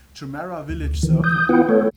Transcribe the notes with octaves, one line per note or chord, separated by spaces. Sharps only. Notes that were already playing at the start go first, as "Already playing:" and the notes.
D2
D#3 E3
D#6 G6
B3 E4 F4 B4 F#5 G5
A3 A4 C#5